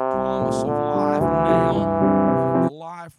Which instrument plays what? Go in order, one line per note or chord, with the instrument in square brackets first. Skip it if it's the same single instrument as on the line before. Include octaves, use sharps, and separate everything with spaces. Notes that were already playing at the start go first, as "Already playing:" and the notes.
Already playing: [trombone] C3
[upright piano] C2
A#2 A3 C4
[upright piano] A#2 [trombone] D3
[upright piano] G3 D4
[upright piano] D2 [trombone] E3
[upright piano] C3 F3 A3 E4
[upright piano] G2 [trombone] E3
[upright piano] D3 G3 C4
C3
F3 C4